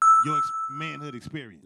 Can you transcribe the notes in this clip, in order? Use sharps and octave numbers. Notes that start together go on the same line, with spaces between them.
E6